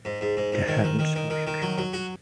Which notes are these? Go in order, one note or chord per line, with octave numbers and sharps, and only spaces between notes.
G#2
G#2
G#2
G#2
D#3
D#3
D#3
D#3
D#3
D#3
F#3
F#3
F#4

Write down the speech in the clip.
til Herrens folk,